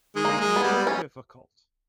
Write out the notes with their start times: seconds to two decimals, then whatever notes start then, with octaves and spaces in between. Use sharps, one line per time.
0.16 D#3 G#3
0.25 A#3
0.40 G#3
0.56 B3
0.63 G3
0.87 C#4